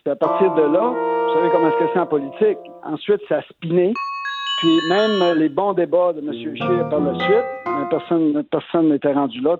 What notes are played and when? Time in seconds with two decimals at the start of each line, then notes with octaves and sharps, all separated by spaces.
0.23 F3 E4 D5
0.88 A#4
3.95 C#6
4.25 G#6
4.47 F#7
4.78 A6
4.98 F6
6.29 A#2
6.60 D#1 A#3 C5 F5 D6
6.95 F2 E3 G#3 B3
7.20 C5 G5 D#6 B6
7.66 F4 F5 C6 D#6 C7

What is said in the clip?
Puis à partir de là, vous savez comment est-ce que c'est en politique? Ensuite, ça a spiné. Puis même les bons débats de M. Scheer par la suite, ben, personne personne n'était rendu là.